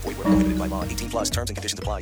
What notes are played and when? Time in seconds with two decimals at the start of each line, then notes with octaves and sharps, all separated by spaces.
0.24 F#3 G3 D#4